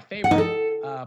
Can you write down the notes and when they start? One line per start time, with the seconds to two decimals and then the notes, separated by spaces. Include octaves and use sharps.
0.24 F#5
0.31 D#4
0.38 A4